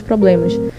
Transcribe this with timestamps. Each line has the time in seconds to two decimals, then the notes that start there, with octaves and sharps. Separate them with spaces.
0.22 A2 A#4
0.42 F#3 A3 C4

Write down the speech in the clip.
problemas.